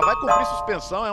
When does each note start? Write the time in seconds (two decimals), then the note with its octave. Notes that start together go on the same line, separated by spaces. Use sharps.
0.02 A4 A#5 C#6 D#6
0.27 D5 D#5 F5 A5 C6 D#6